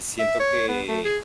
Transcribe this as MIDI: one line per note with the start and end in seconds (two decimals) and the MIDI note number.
0.19 0.37 76
0.40 0.68 73
0.68 0.81 59
0.88 0.99 57
1.05 1.18 68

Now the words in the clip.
siento que,